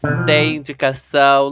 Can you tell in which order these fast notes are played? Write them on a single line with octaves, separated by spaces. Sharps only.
D3 B2 E3 F3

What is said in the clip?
tem indicação.